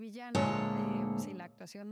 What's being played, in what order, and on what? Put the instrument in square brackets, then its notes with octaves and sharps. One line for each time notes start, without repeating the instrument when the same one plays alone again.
[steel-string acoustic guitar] D2 A#2 D3 G#3 C#5 A5